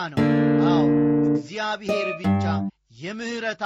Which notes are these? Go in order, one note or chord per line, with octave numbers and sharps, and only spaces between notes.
D3 A#3 D4
D5 D#5
G2